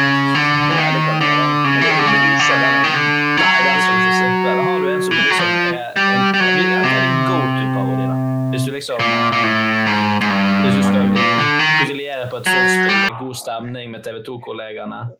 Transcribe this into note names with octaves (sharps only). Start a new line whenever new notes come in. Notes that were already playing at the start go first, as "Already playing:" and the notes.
Already playing: C#3
D3
E3
D#3
D3
C#3
E3
D#3
D3
C#3
D3
C#3
D#3
D3
F#3
E3
F#3
F3
G3
G3
F#3
C3
A#2
A#2
A2
G#2
G#2
G2
A#2
D3
D#3
F#3
G3